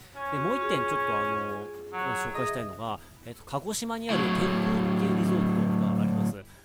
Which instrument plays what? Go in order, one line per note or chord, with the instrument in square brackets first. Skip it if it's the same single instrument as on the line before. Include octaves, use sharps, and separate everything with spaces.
[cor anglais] C#4
[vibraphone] F#4
F4 G#4
[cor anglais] F#3
[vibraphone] G#4 E5 [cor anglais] D#5
[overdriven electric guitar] A2 F#3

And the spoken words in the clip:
でもう一点ちょっとあの紹介したいのが、えっと、鹿児島にある天空っていうリゾートがあります